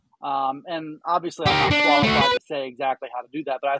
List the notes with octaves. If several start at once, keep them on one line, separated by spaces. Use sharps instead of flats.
G4 A#4
D4
A3 F#4
B4